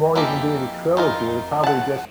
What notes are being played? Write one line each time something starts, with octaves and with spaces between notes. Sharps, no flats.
E3 G#3 A#3 G4 A4
D#4 F4 A#4
F#5 A5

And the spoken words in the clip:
won't even be the trilogy. It'll probably just